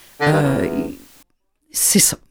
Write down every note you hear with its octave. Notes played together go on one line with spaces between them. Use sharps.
D3
G2
E2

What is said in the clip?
euh, c'est ça.